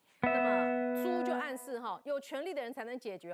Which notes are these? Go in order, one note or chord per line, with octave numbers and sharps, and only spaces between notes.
B3 E5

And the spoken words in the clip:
那么朱就暗示哈，有权力的人才能解决。